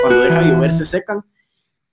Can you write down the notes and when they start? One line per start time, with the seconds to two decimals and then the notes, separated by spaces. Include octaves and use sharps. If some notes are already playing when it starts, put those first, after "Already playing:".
Already playing: B4
0.10 F#4
0.30 E3